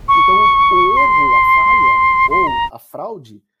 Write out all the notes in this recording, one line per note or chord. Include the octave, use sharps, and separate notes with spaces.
C#6
C6
C6
A#5